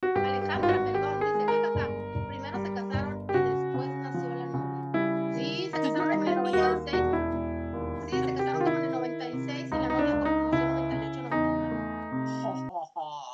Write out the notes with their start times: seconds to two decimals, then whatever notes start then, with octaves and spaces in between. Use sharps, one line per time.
0.03 F#4
0.15 G2 G4
0.42 G4
0.55 G#1
0.63 F4
0.69 F#4
0.94 D#3 G4
1.21 G#4
1.34 G#3
1.48 A#4
1.75 G1
2.15 G1
2.54 G3
2.94 G1
3.29 G4
3.34 C#3 F#4
3.74 C#3
4.14 F3
4.54 C#3
4.94 G3 E4
5.34 D#3
5.73 D#3 D#4
6.00 D#4
6.14 G3
6.27 F4
6.53 D#2 F#4
6.93 E1 F#4
7.13 E4
7.33 E1
7.73 D#2
8.12 C3 F#4
8.39 G4
8.53 D#3
8.61 F4
8.66 E4
8.93 D#3
9.33 C3
9.72 C#2 D#4
9.90 D#4
9.99 D4
10.13 C#2
10.25 D#4
10.52 C#3 E4
10.92 C#3
11.31 E2 D#4
11.71 A3
12.11 C3
12.51 C3